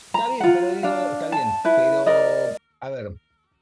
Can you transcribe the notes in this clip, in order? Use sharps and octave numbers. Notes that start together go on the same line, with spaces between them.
A#5
F4 F#5
D4 F5
A5
E4 B4
A#4 D5 D#5